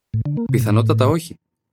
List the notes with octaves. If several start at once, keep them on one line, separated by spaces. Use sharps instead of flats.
A2
D3
A#3
C3
A2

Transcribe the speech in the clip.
Πιθανότατα όχι.